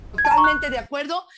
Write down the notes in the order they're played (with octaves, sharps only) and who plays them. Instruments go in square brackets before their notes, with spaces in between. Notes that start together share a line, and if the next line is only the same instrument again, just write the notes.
[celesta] G#6
A5
A#5
C#6
F#6